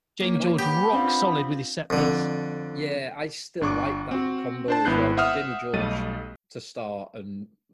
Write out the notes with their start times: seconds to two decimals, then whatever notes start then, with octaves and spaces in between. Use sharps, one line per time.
0.21 A#3 C#4
0.58 B3 G4
0.93 C4 D4 F4
1.90 F2 D3
3.61 G1 D4 C#6 D6
4.11 C4 F#4
4.68 D4 C5 A5
4.85 G#1 B3 E4 F#6 G6 C7
5.17 C5 E5 F#5 D#6 F6
5.73 B1 G3 A3 D#5 A6 D#7